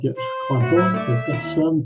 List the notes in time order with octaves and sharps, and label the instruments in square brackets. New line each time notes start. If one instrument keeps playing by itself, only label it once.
[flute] C5
[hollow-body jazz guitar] A2 [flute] F#4
[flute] E4
[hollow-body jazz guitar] A3 D5 [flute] E5
[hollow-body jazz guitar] D#2 E4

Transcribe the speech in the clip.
je ne crois pas que personne